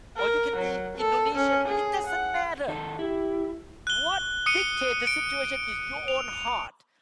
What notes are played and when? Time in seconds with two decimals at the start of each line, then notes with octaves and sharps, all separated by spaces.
0.17 A#4
0.57 F#3
0.98 A4
1.35 C#4
1.68 G#4
2.07 F#5
2.68 D#3 D#4 A4
2.99 E4 G4
3.87 F#6 G7
4.46 D#6 C#7 D#7
5.07 D7
6.08 F7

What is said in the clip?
or you can be Indonesian. It doesn't matter. What dictates the situation is your own heart.